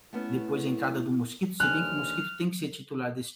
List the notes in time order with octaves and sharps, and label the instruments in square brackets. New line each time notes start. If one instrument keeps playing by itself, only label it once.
[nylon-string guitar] A3 B3 C#4 [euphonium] E4
[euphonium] D#2 [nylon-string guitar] D3 F3 G#5 [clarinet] F6 [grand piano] F#6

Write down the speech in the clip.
depois a entrada do Mosquito, se bem que o Mosquito tem que ser titular desse